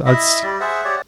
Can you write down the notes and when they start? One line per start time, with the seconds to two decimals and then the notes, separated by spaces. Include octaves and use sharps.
0.06 E4 D#5 E5
0.43 G3 D5
0.60 G#4 C5 E5 F#5
0.85 G4 C#5 D5 F#5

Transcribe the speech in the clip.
als